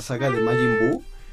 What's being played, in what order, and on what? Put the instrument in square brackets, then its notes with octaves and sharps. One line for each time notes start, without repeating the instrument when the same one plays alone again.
[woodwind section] D#4
G4
A4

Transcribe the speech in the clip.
saga de Majin Buu,